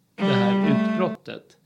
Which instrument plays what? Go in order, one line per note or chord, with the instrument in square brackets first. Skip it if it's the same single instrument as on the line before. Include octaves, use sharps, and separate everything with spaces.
[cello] G3
A3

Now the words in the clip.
det här utbrottet.